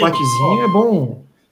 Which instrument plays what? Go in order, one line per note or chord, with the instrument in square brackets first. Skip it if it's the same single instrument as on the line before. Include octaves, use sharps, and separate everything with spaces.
[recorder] C6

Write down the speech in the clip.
empatezinho é bom.